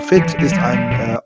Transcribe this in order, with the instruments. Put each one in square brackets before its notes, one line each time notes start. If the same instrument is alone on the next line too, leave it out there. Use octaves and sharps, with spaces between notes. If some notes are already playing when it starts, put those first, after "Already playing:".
Already playing: [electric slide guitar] D4
[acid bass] E3
E3
G3
F3
G3
B2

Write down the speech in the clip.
fit? Ist ein äh,